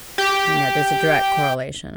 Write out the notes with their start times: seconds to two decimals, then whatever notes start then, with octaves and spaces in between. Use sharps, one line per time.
0.18 G4